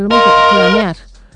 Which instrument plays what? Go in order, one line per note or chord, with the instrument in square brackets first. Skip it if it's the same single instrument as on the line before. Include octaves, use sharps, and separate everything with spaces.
[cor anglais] F4 [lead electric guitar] A#4 [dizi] D#5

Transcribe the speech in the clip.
lo mismo, planear,